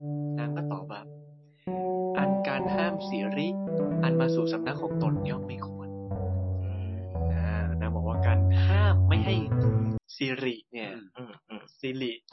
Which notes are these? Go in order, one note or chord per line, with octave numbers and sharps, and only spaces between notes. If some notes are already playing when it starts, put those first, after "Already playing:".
Already playing: D3
F#3
G3
F#3
G3
E3
D3
E3
D3
E3
E3
D3
G2
G2
F#2
E2
F#2
A2
A2
B2
A2